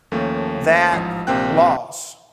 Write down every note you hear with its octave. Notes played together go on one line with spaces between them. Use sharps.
D#2 F3 A3 A#3 C#4
A1 G#2 F3 C7
A#1 C3 A#3 C4 G5 F#6